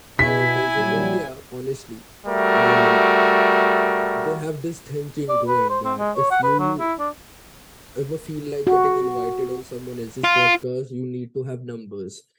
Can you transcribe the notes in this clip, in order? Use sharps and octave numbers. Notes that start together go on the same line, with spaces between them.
B2 E4 G#5 B6
A#2 F#3 G3
G3 A3 F#4 A#4 E5
D5
B4
C5
C4
G#3
C#5
F#5
B4
F#3
E4
D4
F#4
F4